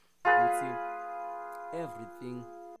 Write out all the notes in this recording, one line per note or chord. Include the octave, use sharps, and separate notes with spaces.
F4 G#4 B4